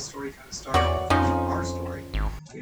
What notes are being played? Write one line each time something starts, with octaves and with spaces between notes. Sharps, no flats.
E2 F#4 C#5 D5
F2 F3 C#4 D#4
G#1